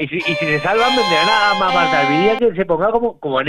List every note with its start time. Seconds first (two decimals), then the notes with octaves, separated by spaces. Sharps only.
0.20 D5
0.76 C5 G#5
1.67 C4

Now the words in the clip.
Y si, y si se salvan, vendrán a Maldalviría que se ponga como, como han